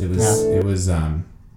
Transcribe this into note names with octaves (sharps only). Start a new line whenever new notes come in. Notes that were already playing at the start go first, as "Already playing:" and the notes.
E3 A3 D4 A4